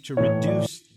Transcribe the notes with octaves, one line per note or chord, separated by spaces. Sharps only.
A2 E3 C#5
D5